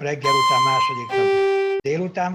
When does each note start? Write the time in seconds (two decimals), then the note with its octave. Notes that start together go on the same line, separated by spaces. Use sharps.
0.25 C6
1.10 G4